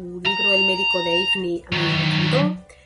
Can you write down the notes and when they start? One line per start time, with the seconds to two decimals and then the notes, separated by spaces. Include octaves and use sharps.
0.26 A#5
1.72 D#3 F#3